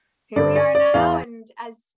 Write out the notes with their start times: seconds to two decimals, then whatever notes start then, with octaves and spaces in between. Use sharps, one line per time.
0.36 G2 D3 D5
0.55 D5
0.75 D5
0.94 E2 E3 F5